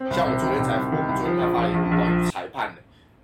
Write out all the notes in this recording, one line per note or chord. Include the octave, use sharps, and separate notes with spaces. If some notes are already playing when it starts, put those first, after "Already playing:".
Already playing: C4
C2
C3
D#3
C3
C2
D#3
C2
F3
A#1
A#1
A#1
A#1
F3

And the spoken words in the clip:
像我昨天才，我们昨天才发了一部关于裁判的，